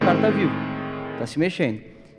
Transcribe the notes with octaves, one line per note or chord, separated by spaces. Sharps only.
A2 D#3 G#3 C4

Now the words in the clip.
cara está vivo, está se mexendo.